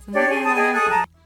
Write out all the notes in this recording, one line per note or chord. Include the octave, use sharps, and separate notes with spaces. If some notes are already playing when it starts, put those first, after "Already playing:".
D4 G4 C#5 D5
G#4
G#4 A5 D#6
G#4 D#5 G5 G#5
A4 G#5 D#6 F#6
A5 A#5